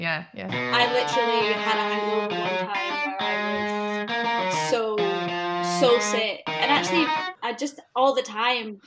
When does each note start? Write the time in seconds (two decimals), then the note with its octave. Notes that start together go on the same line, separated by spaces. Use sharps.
0.53 B2
0.82 D3
1.12 A#3
1.42 G#3
1.57 G#3
2.31 F3
2.46 F#3
2.76 F4
2.90 D4
3.21 G#3
4.09 A#3
4.24 A#3
4.39 F#3
4.54 D#3
4.99 F3
5.28 F3
5.88 G#3
6.48 D#3
6.77 F3
6.87 F#3
6.97 B3
7.07 D#4
7.16 F#4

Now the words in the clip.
Yeah, yeah. I literally had a hangover one time where I was so so sick, and actually. I just all the time.